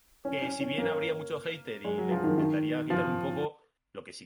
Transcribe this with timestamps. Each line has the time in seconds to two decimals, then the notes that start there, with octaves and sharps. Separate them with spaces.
0.25 C#4
0.42 C#4
0.60 C#4
0.78 A#3
1.85 G#3
1.98 F#3
2.11 F3
2.24 D#3
2.38 D#3
2.90 F3